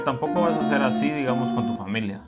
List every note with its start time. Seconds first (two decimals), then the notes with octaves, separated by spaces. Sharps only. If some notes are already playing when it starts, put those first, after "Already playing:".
Already playing: A#4 B4
0.26 D4 F4
0.36 G#3 D#4
0.43 F4
0.48 A3
0.52 F#4
0.60 A3 F4
0.94 F4
1.28 A#3 F4
1.38 F#4
1.50 F#4
1.62 F4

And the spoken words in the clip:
tampoco vas a ser así, digamos, con tu familia.